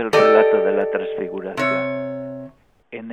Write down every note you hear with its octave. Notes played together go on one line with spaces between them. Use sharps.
G4 A4 D5 D#5
C3 C#5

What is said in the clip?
el relato de la transfiguración, en